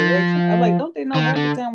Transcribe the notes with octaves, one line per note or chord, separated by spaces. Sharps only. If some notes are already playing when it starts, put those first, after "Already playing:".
Already playing: F3
D#3
D3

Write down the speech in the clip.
erection. I'm like, don't they know half the time